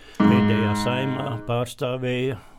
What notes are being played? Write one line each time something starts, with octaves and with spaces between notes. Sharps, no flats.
G#2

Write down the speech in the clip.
pēdējā saimā pārstāvēja